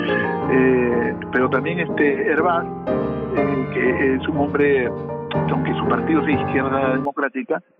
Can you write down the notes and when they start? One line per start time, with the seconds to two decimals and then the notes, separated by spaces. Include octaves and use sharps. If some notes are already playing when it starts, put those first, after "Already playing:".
Already playing: G#2 F3 A#3 D4
0.08 G#4 C5
0.24 G4 A#4
0.41 F1 F2 D3
0.89 A#1 G#2 F3
1.40 G1 G2 D3 G4 A#4
1.52 G#4
1.64 G#4
1.76 G#4
1.89 A#1 G#2 G3 A#3 D#4
2.37 C2 C3 F3 G#4
2.54 G4
2.87 D2 C3 G3 A#3 D4 C5 D#5
3.37 G2 D3 G#3 D4 D5 F5
3.86 F1 F2 D#3 G#3 C5 D#5
4.35 G1 F2 C3 A#4 D5
4.84 G2 D3 G3 A#3 A#4 D5
5.09 A#4 D5
5.33 F1 D#2 D#3 G3 A#4 D5
5.67 G4
5.83 F2 C3 F3 A#3 G#4
6.00 G4
6.16 G#4
6.32 G1 F2 C3 G3 G4
6.82 D3 G3 D4 G#4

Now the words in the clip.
eh, pero también este Herbaz eh, que es un hombre que aunque su partido sea izquierda democrática